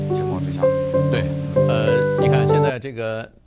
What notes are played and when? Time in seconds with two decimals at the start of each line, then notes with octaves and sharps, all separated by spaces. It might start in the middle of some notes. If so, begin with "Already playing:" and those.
Already playing: G2 D3
0.10 F#4
0.31 F#2 D3
0.62 C5
0.93 F#2 D3 C5
1.56 G2 D3 C5
1.87 B4
2.18 G2 D3 G4
2.49 A4